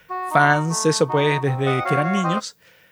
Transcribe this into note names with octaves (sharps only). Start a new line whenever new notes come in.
F#4
D#4 F#4
A3
D#4 F#4
C4
D#5 F#5
F#4 C#5 F5
C#5 F5
C4 C5 D#5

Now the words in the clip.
fans, eso pues, desde que eran niños.